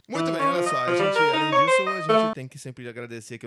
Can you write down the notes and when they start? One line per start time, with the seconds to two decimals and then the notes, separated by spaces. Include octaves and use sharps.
0.15 E3
0.39 C#4
0.52 F3
0.66 D#5
0.87 F3
0.99 G3
1.16 A#4
1.33 D#4
1.52 C#5
1.68 C5
1.87 D#5
2.09 A3